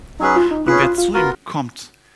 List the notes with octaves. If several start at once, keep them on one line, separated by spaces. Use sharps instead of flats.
F#3 C#4 D#4 G#4 B4
F4
D#4
C#4 F4 G#4 B4
F4
F4
B3 F4 F#4 A#4